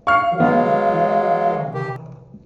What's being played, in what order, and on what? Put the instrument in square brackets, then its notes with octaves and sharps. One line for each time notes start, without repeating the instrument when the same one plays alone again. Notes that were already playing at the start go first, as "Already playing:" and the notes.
[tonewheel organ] F5 [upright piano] C#6 F6 C7
[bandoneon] F#3 G#3 [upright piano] B3
[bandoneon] G4